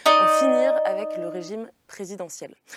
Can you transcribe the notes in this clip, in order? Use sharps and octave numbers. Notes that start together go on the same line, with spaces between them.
D#4 D5 D#5